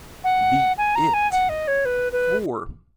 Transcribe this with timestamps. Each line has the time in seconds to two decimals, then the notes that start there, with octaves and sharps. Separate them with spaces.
0.24 F#5
0.77 G#5
0.95 A#5
1.13 G#5
1.31 F#5
1.49 D#5
1.67 C#5
1.85 B4
2.12 B4